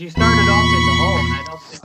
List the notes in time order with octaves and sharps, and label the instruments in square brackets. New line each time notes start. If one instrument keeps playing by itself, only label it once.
[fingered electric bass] E2 A#2 [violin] B5 C#6